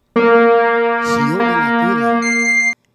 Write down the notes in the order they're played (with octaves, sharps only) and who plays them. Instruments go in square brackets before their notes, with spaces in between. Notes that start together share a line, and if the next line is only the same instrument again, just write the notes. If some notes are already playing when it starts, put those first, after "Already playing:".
[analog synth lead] A#3
A#3
C7